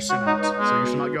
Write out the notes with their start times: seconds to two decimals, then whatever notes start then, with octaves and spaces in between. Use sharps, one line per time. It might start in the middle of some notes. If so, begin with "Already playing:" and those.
Already playing: G#3 C#5
0.10 F#4
0.15 G#3
0.27 D#4
0.37 B4
0.43 D#4
0.59 G#3 B3
0.82 F#4